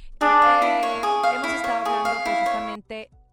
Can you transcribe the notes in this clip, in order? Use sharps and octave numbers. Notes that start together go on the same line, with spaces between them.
D4 G#4
F5
E4
C#5
G#4
F5
E4
C#5
G#4
F5
E4
C#5